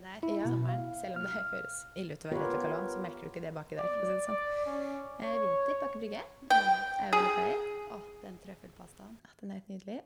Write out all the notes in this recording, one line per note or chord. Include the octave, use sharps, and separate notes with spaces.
E4
B2
F5
F6
B3 F4 G4 A#4 B4 C#5
D5
D5
C#4
C#5
G5
G#4